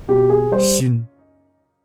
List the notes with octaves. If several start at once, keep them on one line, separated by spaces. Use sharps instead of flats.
B2 G4
G#4
G3 C5